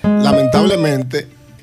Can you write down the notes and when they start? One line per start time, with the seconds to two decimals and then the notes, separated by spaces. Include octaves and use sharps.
0.04 G#3
0.32 D#5
0.54 G#3
0.70 D5